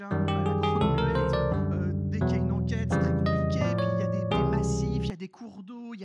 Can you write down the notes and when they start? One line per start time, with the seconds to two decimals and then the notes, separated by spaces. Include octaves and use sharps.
0.11 F#2 D#3 G3
0.28 G4
0.46 G#4
0.63 G#4
0.81 C#2 C3 E3 A4
0.98 A#4
1.15 C5
1.33 D5
1.51 F#2 D3 G3
2.21 E2 B2 F#3
2.90 F2 C#3 E3 G3
3.26 D#5
3.61 A2 F3 D5
3.78 C#5
4.31 C#2 C3 E3 G3 G#4